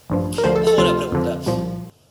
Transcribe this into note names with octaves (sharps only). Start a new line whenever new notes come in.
A1 G2 F3
A#4
D2 D3 F3 C5
A4
A4
D2 C3 F3 F4
F2 D3 F3
C2 A#2 F3